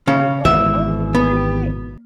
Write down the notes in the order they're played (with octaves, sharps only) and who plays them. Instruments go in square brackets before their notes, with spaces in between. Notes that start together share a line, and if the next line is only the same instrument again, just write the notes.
[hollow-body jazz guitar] C#3 C#4
[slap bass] G#1 B2 E3 [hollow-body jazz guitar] E5
[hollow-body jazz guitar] B3